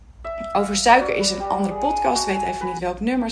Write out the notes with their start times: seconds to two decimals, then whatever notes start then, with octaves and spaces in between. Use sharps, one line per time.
0.24 E5
0.57 F5
0.87 D5
1.01 F#4
1.19 B4
1.40 G3
1.70 G#4
1.97 A5
2.15 F#4
2.29 G#5
2.61 B4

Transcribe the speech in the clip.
Over suiker is een andere podcast. Weet even niet welk nummer.